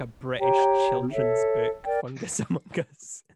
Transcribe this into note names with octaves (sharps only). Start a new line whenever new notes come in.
G4 C#5 G5 A#5
A4 C#5 E5
A#4 D5 G5